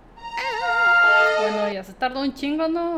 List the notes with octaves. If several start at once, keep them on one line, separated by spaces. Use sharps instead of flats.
A#5
F5
A4 D#5